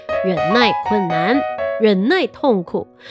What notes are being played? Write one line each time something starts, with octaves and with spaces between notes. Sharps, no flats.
D#5
C#5 E5
D#5 F#5
C#6
G#5 B5
F#5 A#5
D#5 F#5
D#5 F#5
C#5 E5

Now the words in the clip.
忍耐困难，忍耐痛苦。